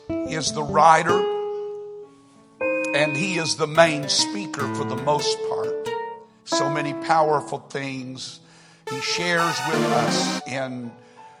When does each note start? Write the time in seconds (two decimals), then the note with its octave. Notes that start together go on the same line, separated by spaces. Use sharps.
0.10 E4
0.26 C4
0.47 A3
0.69 G3
1.09 G#4
2.61 D#4 C5 D#7
3.75 F2
3.87 C#4
4.03 G3
4.19 D#4
4.59 A2
4.98 E2
5.19 A4
5.64 D4
5.86 A#4
6.52 E4
8.87 A4
9.37 F#5 A5 A#5 D#6 F#6
9.72 D#3 A3 A#3 F4 D5
10.07 F#3 C4 D#4 G5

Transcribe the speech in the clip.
is the writer and he is the main speaker for the most part. So many powerful things he shares with us in